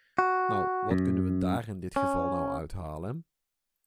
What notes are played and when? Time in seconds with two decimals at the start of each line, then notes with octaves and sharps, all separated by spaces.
0.19 F#4
0.91 F#2
1.96 C#4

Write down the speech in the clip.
Nou, wat kunnen we daar in dit geval nou uithalen?